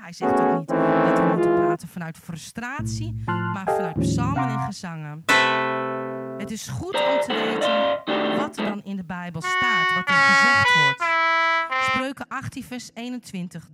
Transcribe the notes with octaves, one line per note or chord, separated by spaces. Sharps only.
A3 B3 C#4 F#4 G#4
D#3 E3 A3 C4 C#4
E3 G#3 F4
B1 A2
A2 F3 A5 C6 F6 F#6
G4 A4 D#5 F5 G5 G#5
D#2 A2 D#3 F3 G3 C#4
C3 F5 F#5 A#5 C6 D6
C3 A3 A4 B4 E5
G#4 C5 D5 A#5
G2 D3 E3 A4 C5 F#5
D5 D#5 F5 B5 C6
D#3 A3 D4 F#4 G4
G2 F3 G#3 A3
F#4
C#4
B4
E4
C4